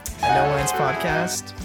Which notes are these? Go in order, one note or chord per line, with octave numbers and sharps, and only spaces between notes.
G#5
D#4 F#4 F#5
A4 C#5
G#4 C5
F#4 A4
E4 G#4
D#4 F#4